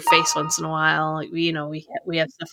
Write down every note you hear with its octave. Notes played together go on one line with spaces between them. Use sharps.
A#5 D#6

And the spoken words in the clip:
face once in a while. Like, you know, we we have stuff